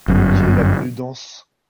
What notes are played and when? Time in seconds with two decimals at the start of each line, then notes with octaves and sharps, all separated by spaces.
0.08 G1 F#2